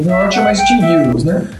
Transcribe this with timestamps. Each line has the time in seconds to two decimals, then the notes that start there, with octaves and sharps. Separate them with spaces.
0.09 E5
0.33 F#5
0.58 G5
0.82 E5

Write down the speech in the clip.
Overwatch é mais Team Heroes, né?